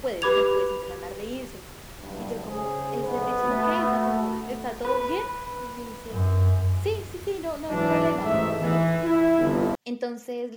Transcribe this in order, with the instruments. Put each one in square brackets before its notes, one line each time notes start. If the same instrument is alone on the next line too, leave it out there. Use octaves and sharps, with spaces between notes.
[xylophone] G4 B4 B5 D6 G#6 F7
[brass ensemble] F#1 G2
[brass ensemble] C#3 C5 [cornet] G#4
[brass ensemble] B1 [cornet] B3
[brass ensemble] A3 F#4
[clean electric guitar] B4
[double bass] F#2
[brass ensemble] G#2 E3 F#3 D4
A1 G#2 A3 D#4 E5
E3
E4
G1 F2